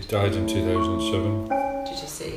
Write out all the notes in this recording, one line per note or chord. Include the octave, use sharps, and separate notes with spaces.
A2
C#6
C#4 C#5 G#5